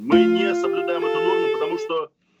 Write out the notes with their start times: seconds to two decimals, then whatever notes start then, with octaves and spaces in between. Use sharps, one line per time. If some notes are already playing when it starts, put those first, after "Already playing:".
0.12 A3 F4
0.64 G4
0.99 A4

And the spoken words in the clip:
Мы не соблюдаем эту норму, потому что